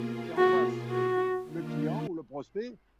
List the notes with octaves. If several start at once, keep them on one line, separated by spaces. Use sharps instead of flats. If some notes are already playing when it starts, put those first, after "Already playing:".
Already playing: B2 A#3 F4 G#4
F#4
F#4
D#3 A#3 D4 F4